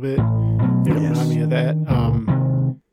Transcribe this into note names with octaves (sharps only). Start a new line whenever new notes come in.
A1 A2
B2 F#3 A3
D#3 C#4 D4
C#2 A#2 G#3
C3 D#3 G#3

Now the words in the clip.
bit. It Yes. reminded me of that. Um